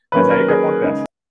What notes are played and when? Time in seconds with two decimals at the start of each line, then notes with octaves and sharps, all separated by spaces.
0.12 D#3 F#3 A#3 C#4 B4
0.31 A#4
0.48 G#4
0.84 C#3 G#3 D#4